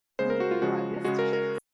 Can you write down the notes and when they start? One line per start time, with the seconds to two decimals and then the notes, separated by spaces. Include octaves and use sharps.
0.19 C#3 G#3 C5
0.30 A#4
0.40 F#4
0.51 F4
0.62 C#3 F3 G#3 F#4
1.04 C#3 G#3 F#4
1.19 A#4
1.33 A#4